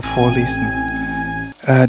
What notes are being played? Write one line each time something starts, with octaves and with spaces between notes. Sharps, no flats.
A1 C4 G#5